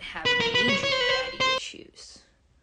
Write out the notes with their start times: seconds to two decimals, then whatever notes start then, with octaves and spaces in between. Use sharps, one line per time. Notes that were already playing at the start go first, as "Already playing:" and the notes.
0.26 B4
0.40 A#4
0.55 B4
0.69 C#5
0.84 C#5
0.92 C5
1.01 B4
1.09 C5
1.41 C5